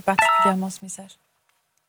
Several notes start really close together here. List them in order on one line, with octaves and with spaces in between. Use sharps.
A5 E5 A#5 E6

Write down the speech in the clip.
particulièrement, ce message?